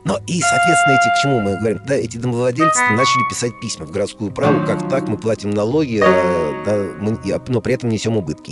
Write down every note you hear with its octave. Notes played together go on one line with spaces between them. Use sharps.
F5
D#5
B3
C#6
D#3 F3 F#3 A3 D4 D#4
F#3 C#5 D#5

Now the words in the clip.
Но и, соответственно, эти, к чему мы говорим, да, эти домовладельцы начали писать письма в городскую праву, как так, мы платим налоги, а, да, мы, но при этом несем убытки.